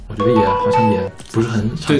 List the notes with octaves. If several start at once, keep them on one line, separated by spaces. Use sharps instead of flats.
B4 C#6
A5
B5
B4
A5